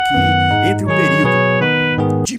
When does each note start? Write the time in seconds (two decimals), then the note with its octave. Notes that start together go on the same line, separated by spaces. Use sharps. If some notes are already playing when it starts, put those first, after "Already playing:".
Already playing: F#5
0.14 F#2 D#3 B3
0.51 G#2 G#3 D#4
0.87 D#3 F#3 D#4 G#4 C#5
1.24 B2 F#3 B3 G#4 B4 C#5
1.61 D#3 B3 D#4 B4
1.98 G#2 D#3 B3 G#4